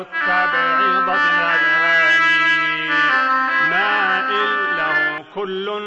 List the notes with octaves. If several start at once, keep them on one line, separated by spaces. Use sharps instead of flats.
E4
D4
C4
D4
D4
E4
D4
C4
C4
E4
E4
C4
D4
C4
C4
D4
D4
F4